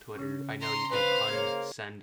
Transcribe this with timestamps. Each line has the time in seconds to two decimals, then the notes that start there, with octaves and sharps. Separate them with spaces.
0.15 C#3 C#4
0.60 A#5 C6
0.91 B4 C5 F5
1.29 A#3 G#4 C#5